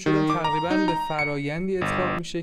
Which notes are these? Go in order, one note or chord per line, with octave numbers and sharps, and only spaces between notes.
D#3
D6
A#5
D#4
A#5
C#7
G1